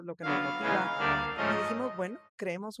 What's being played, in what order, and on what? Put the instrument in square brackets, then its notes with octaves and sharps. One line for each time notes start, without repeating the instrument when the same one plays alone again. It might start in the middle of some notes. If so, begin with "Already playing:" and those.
[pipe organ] D3 F#3 B3 F5
C#3 E3 G#3 B3 D#4
D2 D3 G3 A#3 D4
G#2 F3 A3 C#4 D#5